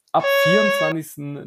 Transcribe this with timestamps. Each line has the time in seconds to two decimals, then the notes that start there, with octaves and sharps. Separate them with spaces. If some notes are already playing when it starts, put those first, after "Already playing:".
0.23 C#5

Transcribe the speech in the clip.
Ab 24.